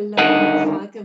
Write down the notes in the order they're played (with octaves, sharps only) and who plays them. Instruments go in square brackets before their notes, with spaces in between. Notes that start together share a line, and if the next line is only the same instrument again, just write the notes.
[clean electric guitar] G2 D3 D#3 [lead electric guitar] D#5 F#5